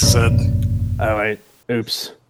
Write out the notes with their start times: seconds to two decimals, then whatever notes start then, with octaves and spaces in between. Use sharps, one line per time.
0.02 G1 F2 A#2 C#3